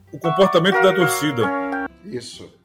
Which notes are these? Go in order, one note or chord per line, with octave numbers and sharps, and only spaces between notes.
E5 F#5 C#6
D5
F#4 A#4 F5
C#5 F5 E6
C#4 C#5
G5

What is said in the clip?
O comportamento da torcida. Isso.